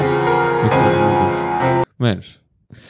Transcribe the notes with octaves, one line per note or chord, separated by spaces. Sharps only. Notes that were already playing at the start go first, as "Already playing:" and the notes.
Already playing: E2 C#3 F3 C4 G#4
A#4
E2 C#3 F3 G#3 C4 G#5
C3 F3 C4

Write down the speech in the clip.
klar. ja klar, logisch. Mensch.